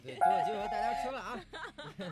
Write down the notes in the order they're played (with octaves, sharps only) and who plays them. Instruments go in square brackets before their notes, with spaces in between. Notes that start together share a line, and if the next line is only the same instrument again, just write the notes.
[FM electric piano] F5 F#5 G#5